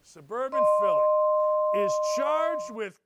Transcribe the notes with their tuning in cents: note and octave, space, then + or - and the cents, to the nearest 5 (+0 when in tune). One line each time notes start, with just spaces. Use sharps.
D#5 -25 C6 +0